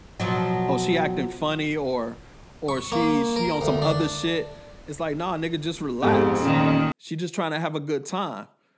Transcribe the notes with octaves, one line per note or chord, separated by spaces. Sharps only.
B2 F3 F#3
C#6
A#3
A#4
D2
D4
F2 G#2 B3 G4 A4
A#2 D#3 C#4